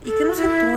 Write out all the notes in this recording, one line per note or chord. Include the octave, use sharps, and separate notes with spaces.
A4
F#4
E4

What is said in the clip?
y que no sea tu